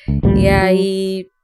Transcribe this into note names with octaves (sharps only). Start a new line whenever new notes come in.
C#2
A1 D2 A#2 G3
F#3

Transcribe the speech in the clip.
E aí,